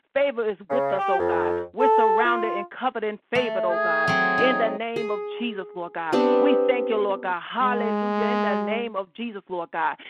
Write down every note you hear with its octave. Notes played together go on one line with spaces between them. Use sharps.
C#3
G4
F2
A4
F4
A3
G#4
F#3 C4
D#4
G#4
B3 C4 D4 G4
G#3